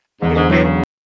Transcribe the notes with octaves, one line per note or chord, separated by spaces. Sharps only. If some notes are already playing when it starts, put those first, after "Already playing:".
E2 G#2
G#2 D3
A2 F#3
C#3